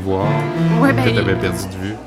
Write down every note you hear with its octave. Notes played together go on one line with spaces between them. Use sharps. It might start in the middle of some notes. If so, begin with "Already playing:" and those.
D3 F3 A#3 E4
E3
A#2